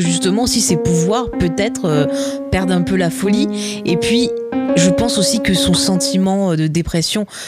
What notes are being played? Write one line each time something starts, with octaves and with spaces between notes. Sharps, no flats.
C4
A#3
C4
C4
C#4
C4
G#3
A#3
C4
C#4
C#4
C#4
C#4
C#4
C#4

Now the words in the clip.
justement si ses pouvoirs peut-être perdent un peu la folie. Et puis je pense aussi que son sentiment de dépression